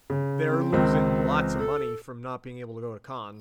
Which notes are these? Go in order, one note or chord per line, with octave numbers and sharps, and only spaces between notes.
C#3
C4
C#2 D#3 C4
E3
A4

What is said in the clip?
they're losing lots of money from not being able to go to cons.